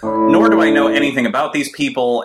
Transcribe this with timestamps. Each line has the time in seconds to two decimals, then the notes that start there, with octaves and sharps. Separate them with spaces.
0.03 A2 D4 B5
0.67 D4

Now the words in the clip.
Nor do I know anything about these people.